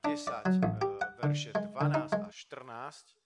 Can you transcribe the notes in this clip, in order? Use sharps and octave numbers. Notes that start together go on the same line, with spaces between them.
D4
D5
F#3
A1
G4
F#5
D3
G#3
D3
D#4
G#3